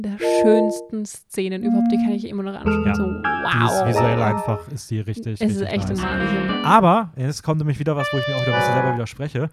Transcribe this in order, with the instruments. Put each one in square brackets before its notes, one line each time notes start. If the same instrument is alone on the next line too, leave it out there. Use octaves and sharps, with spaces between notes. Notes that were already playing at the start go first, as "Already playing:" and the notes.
[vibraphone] F4 A#4 D#5 A5
[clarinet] A#3
[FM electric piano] E2 G#3 A4 F6
G#5 D6 E6 F6 G6 G#6
G#4 D#5 A5 A#5 D6 E6
[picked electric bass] B1
[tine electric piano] D2 G3 [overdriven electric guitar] E3 C4
[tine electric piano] D#3 G#3 E4 [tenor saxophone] A#3
[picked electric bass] G#3 B3 [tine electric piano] D4 [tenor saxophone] D5
[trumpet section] D5
[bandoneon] G#2 F#3 B4 [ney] G#5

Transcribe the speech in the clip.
der schönsten Szenen überhaupt. Die kann ich immer noch anschauen. Ja. So, wow. Die ist visuell einfach, ist die richtig. Es richtig ist echt nice. ein Wahnsinn. Aber, jetzt kommt nämlich wieder was, wo ich mir auch wieder ein bisschen selber widerspreche.